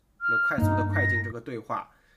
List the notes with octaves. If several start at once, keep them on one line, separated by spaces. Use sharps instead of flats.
F6
G2 A#3 D#4
A#6